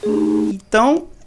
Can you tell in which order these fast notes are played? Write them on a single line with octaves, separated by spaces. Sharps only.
G#4 A3 D4 G4 D#4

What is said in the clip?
Então,